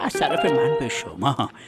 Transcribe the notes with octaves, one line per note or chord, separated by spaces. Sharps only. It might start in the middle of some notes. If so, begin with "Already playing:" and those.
G4
G#5
E5
F5
A#4